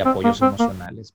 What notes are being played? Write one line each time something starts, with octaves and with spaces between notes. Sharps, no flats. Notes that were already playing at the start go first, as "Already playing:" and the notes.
C4
A#3
C4
A#3